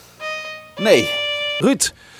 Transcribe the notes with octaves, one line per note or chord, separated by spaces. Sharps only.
D#5
D5